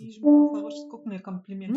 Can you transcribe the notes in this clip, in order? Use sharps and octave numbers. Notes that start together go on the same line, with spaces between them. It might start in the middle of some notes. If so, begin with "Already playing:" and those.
D4